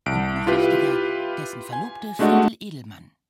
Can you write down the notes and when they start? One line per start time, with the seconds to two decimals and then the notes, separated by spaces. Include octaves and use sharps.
0.06 C2 D7
0.46 E4 F4 G4 B4
1.73 G#5
2.19 G#3 A3 D4 F#4 D#5 F#5